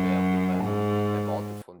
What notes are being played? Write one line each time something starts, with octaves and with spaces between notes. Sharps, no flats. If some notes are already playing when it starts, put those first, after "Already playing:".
Already playing: F#2
G#2